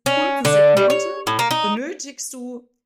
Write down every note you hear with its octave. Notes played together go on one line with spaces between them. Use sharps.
C#4
D3
G3
C#5
A2
A#3
D#4